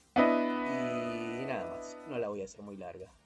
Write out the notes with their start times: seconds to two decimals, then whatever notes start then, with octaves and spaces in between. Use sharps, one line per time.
0.16 B3 D4 E4 B4 D#5